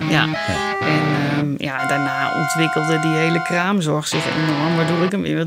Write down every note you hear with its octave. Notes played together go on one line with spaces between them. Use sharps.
D#3
D#5 E5 G#5
G4
B1 D3
F5 F#5 C6 F6
C3 E3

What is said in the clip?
ja. ja. En um, ja, daarna ontwikkelde die hele kraamzorg zich enorm, waardoor ik hem weer wat